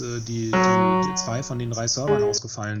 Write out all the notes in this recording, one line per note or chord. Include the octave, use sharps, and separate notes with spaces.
F#3
G#3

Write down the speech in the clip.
äh, die, die zwei von den drei Servern ausgefallen